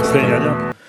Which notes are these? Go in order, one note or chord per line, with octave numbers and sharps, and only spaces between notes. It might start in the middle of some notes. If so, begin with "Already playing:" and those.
Already playing: E2 B2 A3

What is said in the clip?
Sauf l'année dernière. mais.